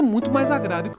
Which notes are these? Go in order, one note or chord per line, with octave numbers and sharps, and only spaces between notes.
A2 C#5
D5
E3 E5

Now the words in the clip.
muito mais agrário que